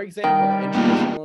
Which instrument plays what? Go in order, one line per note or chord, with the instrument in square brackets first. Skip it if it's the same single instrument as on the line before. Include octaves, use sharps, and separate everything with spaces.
[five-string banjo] D#3 [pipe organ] G3
[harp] A#3 A#4 [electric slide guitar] B3 D#4 F4